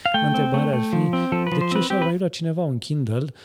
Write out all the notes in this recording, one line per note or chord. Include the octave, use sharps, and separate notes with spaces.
F5
A3 G5
C4
A3
A3
F3
C4
F3 A4
B4
F3
C5
C4 B4
C4 G4
B4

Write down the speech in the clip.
întrebarea ar fi de ce și-ar mai lua cineva un Kindle